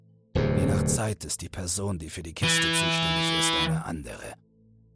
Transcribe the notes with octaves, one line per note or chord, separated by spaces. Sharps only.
D1 E2 C3
E3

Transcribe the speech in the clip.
Je nach Zeit ist die Person, die für die Kiste zuständig ist, eine andere.